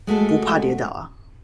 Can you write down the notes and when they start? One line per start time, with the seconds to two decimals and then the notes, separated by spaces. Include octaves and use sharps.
0.07 G#3 A3 F#4 A4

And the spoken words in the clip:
不怕跌倒啊？